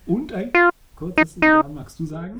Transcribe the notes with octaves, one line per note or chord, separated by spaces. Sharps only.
F4
D#4
D#4